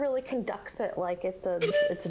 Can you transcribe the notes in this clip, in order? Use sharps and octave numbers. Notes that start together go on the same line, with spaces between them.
A#4
G#4
D5